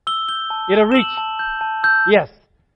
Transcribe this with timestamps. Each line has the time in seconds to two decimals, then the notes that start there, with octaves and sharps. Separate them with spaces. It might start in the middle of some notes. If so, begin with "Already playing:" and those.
0.07 E6 G7
0.29 G6 G7
0.50 A5
0.72 E6
0.92 E7
0.95 E6 F#7
1.18 A5
1.39 G6
1.61 A5
1.83 E6 G6